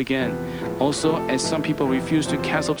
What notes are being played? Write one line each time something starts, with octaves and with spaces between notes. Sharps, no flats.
E2 C3 F3 B3 B4
A2 F3 G#3 B3
B4
C3 F3 A3 A4
A4
G#2 E3 A3
F2 C3 E3 B3
E2 C3 F3 C5
C5
D5